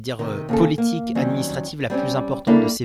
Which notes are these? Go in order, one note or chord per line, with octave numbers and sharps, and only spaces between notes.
C3 D#3
D#2 C#3 A4
A#3
D#3 F#3 G3 C4 C#4
G3 C4 C#4 G4
G3 A#3 D4 E4 A4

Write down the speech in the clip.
dire, euh, politique, administrative la plus importante de ces